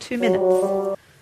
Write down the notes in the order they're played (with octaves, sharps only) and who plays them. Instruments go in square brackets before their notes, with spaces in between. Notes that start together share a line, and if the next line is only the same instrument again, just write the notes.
[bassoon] F#3
G3
F#3
G3